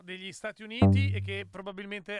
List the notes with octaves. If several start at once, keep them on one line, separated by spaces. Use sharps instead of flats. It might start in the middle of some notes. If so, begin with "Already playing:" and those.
G2